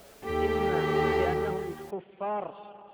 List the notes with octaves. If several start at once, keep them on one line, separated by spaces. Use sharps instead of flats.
D#2 G4 A4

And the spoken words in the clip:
إما لأنهم كفار